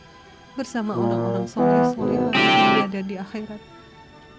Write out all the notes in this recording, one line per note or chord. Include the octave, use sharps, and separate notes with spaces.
A#2
E3 B3
G#1 B2 B3
D3 F#3 C4 E4 G4